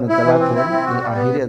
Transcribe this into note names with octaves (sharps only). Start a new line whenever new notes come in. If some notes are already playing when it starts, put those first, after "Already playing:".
E4
E3
C4
E4
C4
F#4
G3
B3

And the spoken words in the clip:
netelakeun lil akhiri